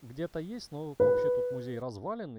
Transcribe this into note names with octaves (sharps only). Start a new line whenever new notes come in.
B4